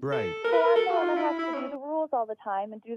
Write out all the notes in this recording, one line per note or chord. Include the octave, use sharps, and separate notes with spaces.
A4
A#4
B4
A#4
A4
F#4
F4
E4
E4
C#4